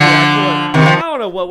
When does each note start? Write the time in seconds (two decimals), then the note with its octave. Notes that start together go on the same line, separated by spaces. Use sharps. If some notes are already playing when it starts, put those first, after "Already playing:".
Already playing: D3 F3
0.74 C3 D#3
0.86 F3